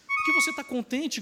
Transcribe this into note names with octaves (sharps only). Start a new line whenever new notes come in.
C#6
D#6
C#6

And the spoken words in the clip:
Por que você está contente